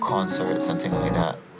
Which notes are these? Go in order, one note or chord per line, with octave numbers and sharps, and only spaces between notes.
F#4
C#4
C#4
A#1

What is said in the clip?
concerts and things like that.